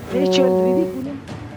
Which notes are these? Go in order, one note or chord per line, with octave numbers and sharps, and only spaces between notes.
F#3